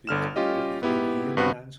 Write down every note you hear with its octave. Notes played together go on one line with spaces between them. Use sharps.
G1 D3 F6 E7
G3 C#4 F4 G4 D#5
G#2 B3 E4 G4
G2 B3 C4 F#4 F#6